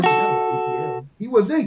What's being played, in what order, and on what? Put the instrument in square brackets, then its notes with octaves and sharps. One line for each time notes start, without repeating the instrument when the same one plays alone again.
[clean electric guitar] F#4 A4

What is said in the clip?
Forces. forgot about ATL. He was in